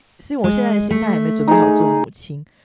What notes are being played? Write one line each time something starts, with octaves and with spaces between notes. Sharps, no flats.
G#3
A3
D#4 G#4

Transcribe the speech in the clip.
是因为我现在的心态还没准备好做母亲，